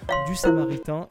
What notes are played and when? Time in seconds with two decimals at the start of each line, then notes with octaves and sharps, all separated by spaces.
0.09 C#5 F5 C6
0.44 E4 A#4 C5